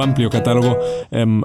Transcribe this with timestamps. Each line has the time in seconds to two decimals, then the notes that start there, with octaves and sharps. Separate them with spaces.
0.02 C#3 G#3 E4
0.31 E3 B3 E4
0.62 G#3 B3 G#4 B4